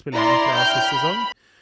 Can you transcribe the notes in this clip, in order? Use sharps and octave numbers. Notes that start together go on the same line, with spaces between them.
E4 D5 A#5 C6
G5 F6 G6
B5